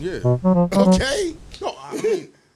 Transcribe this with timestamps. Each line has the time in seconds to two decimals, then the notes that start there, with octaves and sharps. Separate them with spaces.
0.24 B2
0.44 F#3
0.54 F3
0.75 G3
0.85 F#3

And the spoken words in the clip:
Yeah. Okay? No, I mean,